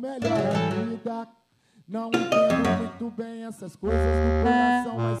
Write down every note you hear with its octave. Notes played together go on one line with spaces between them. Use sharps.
D4 E4
C#3 F#3
E3 G3 A4
F#3
F4
D#5
F2
F#2
D#2
B3
A#2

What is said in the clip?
melhor a vida. Não entendo muito bem essas coisas do coração, mas